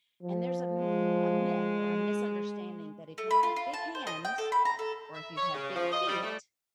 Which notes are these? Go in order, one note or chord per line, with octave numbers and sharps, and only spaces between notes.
F3
G#3
A3
B5
F4
F4
A5
C5
D#5
G5
A4
B5
A#5
A4
E5
C#5
C#3
F3
D#5
G3
A3